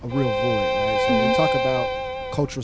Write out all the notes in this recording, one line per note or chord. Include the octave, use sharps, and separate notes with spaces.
C5 G5